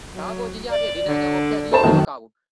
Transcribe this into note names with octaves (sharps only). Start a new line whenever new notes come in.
F#3
D5
D3
A4 C5 A5
D#3 E3 F#3 F#4